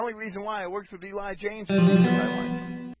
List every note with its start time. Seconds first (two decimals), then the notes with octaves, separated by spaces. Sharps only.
1.70 G3
1.78 F3
1.87 G3
1.96 F3
2.04 B3